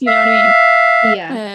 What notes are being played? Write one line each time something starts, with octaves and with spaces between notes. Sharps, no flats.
E5 F5